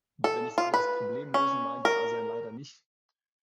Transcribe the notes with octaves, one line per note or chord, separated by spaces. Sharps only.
A4
F4
B4
C#4
A#4